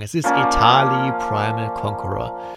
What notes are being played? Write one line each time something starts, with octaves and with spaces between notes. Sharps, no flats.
F3 A#3 C#4 D5